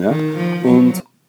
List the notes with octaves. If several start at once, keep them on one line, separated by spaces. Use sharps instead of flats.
D#3
F3
F#3